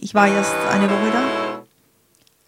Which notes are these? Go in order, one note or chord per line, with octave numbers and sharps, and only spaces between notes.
G2 E3 C#4 B4 D#5
B2 G#3 D#4 E4 A4 C#5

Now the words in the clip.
Ich war erst eine Woche da.